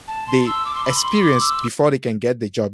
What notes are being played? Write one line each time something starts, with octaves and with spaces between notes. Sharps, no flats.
A5
C6
E6
D6
C6
B5
C6
D6
E6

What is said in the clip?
the experience before they can get the job.